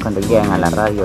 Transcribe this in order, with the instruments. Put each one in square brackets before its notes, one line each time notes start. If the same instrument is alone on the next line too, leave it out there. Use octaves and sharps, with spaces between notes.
[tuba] E2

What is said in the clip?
cuando llegan a la radio